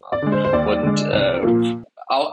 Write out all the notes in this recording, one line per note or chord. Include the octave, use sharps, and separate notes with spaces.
D5
D3 G#3
C5
C5
D#2 D5
D3 G#3
C2
A#2 F3 A#3